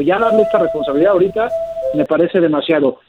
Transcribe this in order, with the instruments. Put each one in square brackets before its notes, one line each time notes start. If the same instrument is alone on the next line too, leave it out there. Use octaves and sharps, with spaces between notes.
[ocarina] E5
E5
E5
C5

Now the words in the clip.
ya darle esta responsabilidad ahorita me parece demasiado.